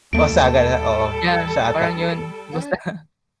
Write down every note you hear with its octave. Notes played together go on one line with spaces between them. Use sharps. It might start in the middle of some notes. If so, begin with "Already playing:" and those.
D#2 G3 A3 A#3 A4 D7